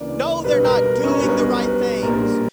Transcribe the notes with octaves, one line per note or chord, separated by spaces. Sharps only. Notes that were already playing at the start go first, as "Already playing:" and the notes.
Already playing: D2 C#3 E3 A#3 D4 D5
B1 B2 G3 B3 D4 B4
A#4
C#4 C#5
B4
B1 B2 G3 B3 D4 A#4
B4
A#1 A#2 G3 A#3 D4 A#4